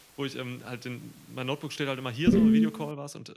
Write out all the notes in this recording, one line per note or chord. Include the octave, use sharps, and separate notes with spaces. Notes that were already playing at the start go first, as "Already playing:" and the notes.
A#3
G3
A3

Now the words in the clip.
wo ich ähm, halt in, mein Notebook steht halt immer hier so, Videocall war's und